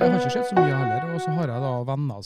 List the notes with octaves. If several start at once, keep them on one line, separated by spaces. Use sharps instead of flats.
B3
F#4